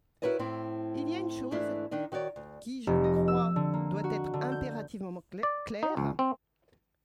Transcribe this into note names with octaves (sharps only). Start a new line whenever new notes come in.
E4 F#4 A#4 B4 C#5 D#5
A2 C4 E4
G#2 E3 A3 D4 E4
D#3 D4 D#4
D#3 F#4 C#5 D5
D2
F1
D#5
E6
D3
A#3
F#4
D3
G6
D5
D#4
C#2
C4